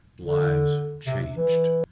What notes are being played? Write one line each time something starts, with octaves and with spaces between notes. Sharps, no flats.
D3
C3
E3